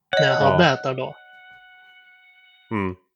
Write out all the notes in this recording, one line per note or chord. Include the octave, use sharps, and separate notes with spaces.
C#5 D#5 F#5